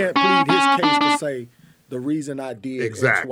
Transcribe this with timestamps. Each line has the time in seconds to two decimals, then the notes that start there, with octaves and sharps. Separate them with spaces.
0.16 C#4
0.50 C#4
0.84 D4
1.01 D4